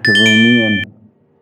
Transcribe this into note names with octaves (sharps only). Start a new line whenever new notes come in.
A6
G7
D7